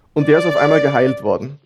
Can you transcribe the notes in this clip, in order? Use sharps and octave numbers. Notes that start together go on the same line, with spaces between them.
D5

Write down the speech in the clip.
und der ist auf einmal geheilt worden.